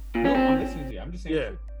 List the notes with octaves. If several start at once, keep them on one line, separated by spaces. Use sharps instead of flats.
A#2
C#4
C4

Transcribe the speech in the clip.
no i'm listening to you i'm just saying Yeah.